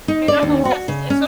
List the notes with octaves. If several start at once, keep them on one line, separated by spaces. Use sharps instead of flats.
D#4
D5
D#2
F#4
C#3
C#4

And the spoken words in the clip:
Menos como, Eso